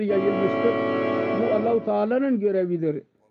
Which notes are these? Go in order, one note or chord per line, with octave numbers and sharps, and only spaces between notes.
G#2 B2 D3 G3 C#4 E4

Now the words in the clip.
yayılmıştır. Bu Allahu Teala'nın görevidir.